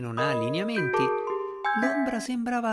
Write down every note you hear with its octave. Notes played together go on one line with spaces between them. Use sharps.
A#4 D#5 B5 D#6
F#4 G6 D7
G#4 A#4 A5 D6
G4 C6
G#5 C6 E6 G6 G#6
C#4 E5 G#6 B6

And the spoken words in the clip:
non ha lineamenti, l'ombra sembrava